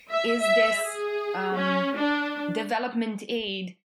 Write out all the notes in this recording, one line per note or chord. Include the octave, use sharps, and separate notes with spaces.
E5
E5
G#4
C#4
D4